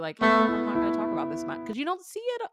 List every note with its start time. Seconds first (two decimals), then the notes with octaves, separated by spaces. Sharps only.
0.21 A3 B3
0.48 E4
0.75 E4